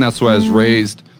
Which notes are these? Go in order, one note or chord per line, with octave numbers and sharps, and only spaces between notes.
A3